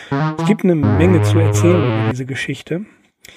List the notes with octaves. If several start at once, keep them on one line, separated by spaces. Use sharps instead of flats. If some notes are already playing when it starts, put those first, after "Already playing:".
C#3
D#3
E3
G#2
F#2
G#2
G#2
B2
A2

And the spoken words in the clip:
Es gibt eine Menge zu erzählen über diese Geschichte.